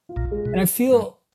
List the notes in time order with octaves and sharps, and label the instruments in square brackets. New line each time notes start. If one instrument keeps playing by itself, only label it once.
[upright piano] F4
[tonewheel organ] A#1 A#2
[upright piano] G#3
[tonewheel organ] B2